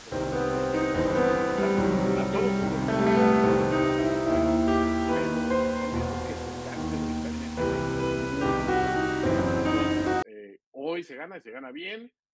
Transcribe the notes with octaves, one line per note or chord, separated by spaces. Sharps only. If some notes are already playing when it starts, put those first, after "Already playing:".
C2 C3 D#3 C4
B3
C4
D#4
G1 G2 E3 C4
B3
G3
C2 C3 D#3 F#3
G3
G3
C2 C3 D#3
A3
G3
A3
B3
C2 C3 D#3 C4
D#4
E4
D#2 D#3 E4
G4
D#2 D#3 B4
C5
E1 E2 B2
D#2 D#3
C2 C3 E3 B4
B4
C2 C3 D#3 G4
F#4
D#4
F#1 F#2 E3 C4
D#4
F#4